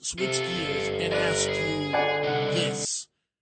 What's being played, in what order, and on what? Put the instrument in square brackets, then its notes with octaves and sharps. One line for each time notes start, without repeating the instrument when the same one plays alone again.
[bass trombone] C3 [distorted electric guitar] F4 A4
[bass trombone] G1
[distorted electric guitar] A#4 B4 [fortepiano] D5 F#6
[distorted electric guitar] G#4
[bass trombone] D3 [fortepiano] D5 F#5 G#5
[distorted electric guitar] C2 [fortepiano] D#4 F#5